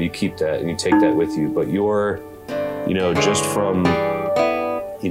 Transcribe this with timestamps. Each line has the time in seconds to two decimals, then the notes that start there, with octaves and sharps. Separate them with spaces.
0.92 D#4
2.48 G2 D3 C4
3.00 C#4 G4
3.15 F#2 D3 E3 G#3 G#4 C#5
3.85 G2 E3 G3 G#4 D5 G5
4.36 B3 E4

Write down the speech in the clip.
you keep that and you take that with you. But you're, you know, just from, you